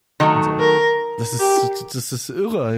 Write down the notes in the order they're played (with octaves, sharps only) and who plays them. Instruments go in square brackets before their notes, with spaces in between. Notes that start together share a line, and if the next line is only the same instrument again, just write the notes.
[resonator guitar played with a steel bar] D#3 F#3 A3
[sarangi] A#4
G4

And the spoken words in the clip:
Und so. Das ist, das ist irre.